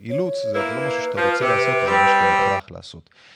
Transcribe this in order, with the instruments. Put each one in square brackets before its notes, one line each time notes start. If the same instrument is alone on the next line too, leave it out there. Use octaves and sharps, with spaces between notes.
[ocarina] C#5
[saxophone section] A#3 E4 [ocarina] B4
[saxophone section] F3
C3
G3 C4